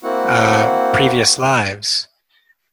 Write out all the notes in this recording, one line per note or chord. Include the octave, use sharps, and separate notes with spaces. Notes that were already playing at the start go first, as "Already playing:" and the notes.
A#3 C4 E4 F#4 F#5